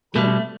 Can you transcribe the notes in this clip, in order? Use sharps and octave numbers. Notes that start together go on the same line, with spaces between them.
B2 G3 A3